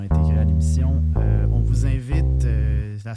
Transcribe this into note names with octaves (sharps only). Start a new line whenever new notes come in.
D#2
A1
C2